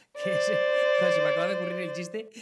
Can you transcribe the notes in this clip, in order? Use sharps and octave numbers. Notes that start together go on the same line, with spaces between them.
C5 D5